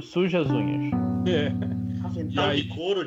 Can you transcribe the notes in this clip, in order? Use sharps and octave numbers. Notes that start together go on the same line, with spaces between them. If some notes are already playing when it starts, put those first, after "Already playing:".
C3 D4
F#2 A2 F#3 B3